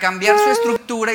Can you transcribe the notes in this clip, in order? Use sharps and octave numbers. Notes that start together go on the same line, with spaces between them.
G#4
A#4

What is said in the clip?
cambiar su estructura